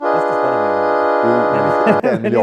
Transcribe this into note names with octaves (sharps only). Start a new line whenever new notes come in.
D4 F4 G#4 B4 D#5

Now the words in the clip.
Oftast var de ju nog det. Jo, men, Men, inte, inte en men miljard.